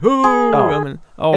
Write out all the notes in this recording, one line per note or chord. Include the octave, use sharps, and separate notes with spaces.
G#4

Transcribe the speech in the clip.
Oh, Ja. ja. men, ja.